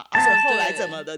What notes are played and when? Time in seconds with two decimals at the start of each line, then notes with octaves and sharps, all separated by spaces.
0.15 A5